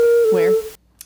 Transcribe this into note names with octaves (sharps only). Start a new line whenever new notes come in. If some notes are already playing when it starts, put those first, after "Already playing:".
Already playing: A#4
A4